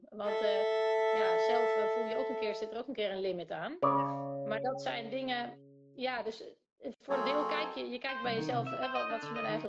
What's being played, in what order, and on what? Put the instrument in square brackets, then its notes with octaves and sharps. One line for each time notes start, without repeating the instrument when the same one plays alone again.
[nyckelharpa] A4 E5
[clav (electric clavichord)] C#3 C#5 D5
[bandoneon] F#3 A#3 C4 G#4 A4 C#5
[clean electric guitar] C5
C2
D#3
C3
E5
C5
D#5
D4
D3
D#5
D#3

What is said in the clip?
Want uh, ja, zelf uh, voel je ook een keer, zit er ook een keer een limit aan. Maar dat zijn dingen, ja, dus voor een deel kijk je, je kijkt bij jezelf, hè, wat, wat is mijn eigen